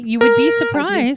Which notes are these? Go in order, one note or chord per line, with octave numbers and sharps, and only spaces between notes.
A#4